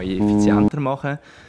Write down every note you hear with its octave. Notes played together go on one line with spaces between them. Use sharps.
G#2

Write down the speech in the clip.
effizienter machen.